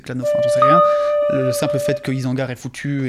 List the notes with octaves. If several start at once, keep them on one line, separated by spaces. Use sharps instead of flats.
D5
D#6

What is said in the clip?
que l'anneau, enfin j'en sais rien. Le, le simple fait que Isengard est foutu